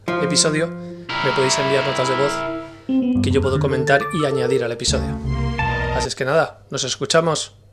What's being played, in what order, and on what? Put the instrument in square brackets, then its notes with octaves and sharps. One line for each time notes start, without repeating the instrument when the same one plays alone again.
[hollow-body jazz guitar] F3
[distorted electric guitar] E4 A#4
[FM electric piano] C4
B3
G2
F2
F6
D3
A4
A6
D6
E6
A4
A#4
[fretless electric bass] D2 C#3 A3
[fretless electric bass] C2 [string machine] A#3 C6
[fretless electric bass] B1 E2 [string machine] A#4 D#5 [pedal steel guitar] A5